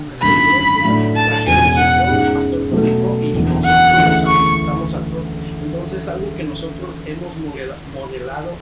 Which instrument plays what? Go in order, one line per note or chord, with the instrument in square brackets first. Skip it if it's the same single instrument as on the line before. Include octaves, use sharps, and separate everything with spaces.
[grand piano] G#1 F#2 D3 [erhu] B5
[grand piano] A2 F#3 A3 D4
[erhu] A5
[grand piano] E1 E2 C#3 [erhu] G#5
[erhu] F#5
[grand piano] G#2 G#3 C#4
B2 F#3 A3
F#1 E2 D3
[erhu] F#5
[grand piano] D2 C#3 E3
[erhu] C#6